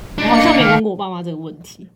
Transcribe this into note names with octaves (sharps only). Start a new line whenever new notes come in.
D4 D#4
A#3 C#7
D#3 F5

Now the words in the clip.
我好像没有问过我爸妈这个问题。